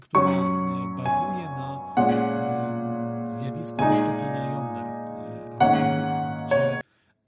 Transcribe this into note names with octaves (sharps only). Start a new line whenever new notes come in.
F#2 F#3 C#4 C#6
G#5
A#2 G#3 C#4 F#5
A#2 G#3 D#4 G#5
G#2 D#3 A#3 C#4 F#5
C#5